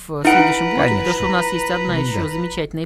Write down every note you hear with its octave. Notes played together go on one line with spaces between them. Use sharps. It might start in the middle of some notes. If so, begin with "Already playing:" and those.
D#4 E4 B4 F#5 A#5 D7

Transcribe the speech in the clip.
в следующем блоке, потому Конечно. что у нас есть одна еще Да. замечательная